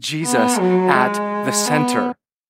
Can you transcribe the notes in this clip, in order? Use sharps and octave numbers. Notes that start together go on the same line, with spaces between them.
B3
F#3
G#3
B3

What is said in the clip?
Jesus at the center.